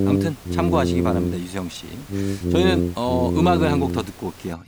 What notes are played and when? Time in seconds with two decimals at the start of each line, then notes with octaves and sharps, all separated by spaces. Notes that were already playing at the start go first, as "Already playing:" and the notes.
Already playing: G2
0.46 F2
2.10 G2
2.42 F2
3.08 F2